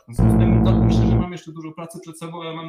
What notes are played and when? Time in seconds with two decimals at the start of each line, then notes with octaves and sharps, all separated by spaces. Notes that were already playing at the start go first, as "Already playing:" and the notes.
0.19 A#1 A2